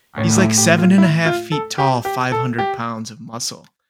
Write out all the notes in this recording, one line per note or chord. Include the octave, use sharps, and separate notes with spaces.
A2 C#4
E4
G4
F4
E4
F4
A4
G4
G4
A4
G4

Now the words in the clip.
He's like seven and a half feet tall, 500 pounds of muscle.